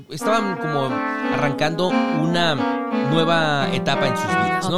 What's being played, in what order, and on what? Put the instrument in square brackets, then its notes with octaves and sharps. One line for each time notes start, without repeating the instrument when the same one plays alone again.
[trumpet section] A#3 [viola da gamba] B3 C#4
[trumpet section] A#3
[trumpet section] A3 [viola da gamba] C4 D4
[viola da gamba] B3 C#4
[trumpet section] G#3
[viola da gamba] A#3 C4
[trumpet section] A3
[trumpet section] A#3 [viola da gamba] B3 C#4
[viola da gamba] A3 B3 [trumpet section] C#4
[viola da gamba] F3 G3
[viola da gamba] F3 G3 [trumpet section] D#4
[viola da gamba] E3 F#3 [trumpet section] F#4